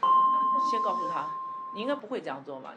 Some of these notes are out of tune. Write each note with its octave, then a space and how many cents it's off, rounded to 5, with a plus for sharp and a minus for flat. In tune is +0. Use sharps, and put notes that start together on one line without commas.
C6 +10